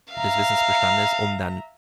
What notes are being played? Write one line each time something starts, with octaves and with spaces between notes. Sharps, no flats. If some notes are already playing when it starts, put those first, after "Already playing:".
E5 F5 A#5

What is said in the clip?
des Wissensbestandes, um dann